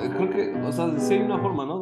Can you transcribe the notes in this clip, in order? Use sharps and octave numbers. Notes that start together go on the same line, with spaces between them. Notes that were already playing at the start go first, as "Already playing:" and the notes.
Already playing: G2
G3 A#3
B2
G#3 B3 G4
A#2